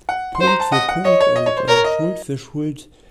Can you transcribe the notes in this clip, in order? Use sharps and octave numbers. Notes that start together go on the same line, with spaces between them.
F#5
C6
C5
A#5
A5
D#5 F#5
F#5
C#5 D#5
C#5
D#5
C#5
C5
A#4 C#5
D#5